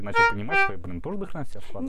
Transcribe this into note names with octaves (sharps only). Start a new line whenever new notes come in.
A#4
G4